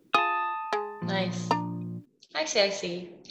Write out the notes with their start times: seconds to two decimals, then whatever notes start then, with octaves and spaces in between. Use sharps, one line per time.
0.14 F4 G#4 A5 D#6
0.73 G#3
1.02 A#2 F3
1.51 D4 A#5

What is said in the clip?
nice nice ya sih